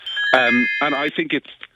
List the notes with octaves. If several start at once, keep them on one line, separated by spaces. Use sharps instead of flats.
G7
G#6
A6
D#7
C7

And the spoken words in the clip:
Um, and I think it's,